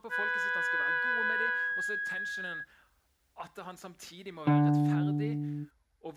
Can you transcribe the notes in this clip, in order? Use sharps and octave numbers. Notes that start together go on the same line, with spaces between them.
B4 G#6
D3